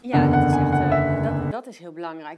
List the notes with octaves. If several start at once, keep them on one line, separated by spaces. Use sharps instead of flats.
F#1 E2 D3 F#5
F#5
G#5
F#5
E5